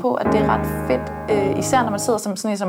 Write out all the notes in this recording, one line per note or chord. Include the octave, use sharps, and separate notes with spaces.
D#2 D#3 G#3 C#4
G#2 D#3 G#3 C#4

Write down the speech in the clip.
på, at det er ret fedt, øh, især når man sidder som sådan en som